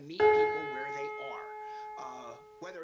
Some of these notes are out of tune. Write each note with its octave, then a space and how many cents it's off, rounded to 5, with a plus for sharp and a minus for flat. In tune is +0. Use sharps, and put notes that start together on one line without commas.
G#4 +40